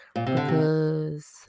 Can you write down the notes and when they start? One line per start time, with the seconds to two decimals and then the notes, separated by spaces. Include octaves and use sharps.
0.16 A#2
0.27 C3
0.37 D3
0.48 C3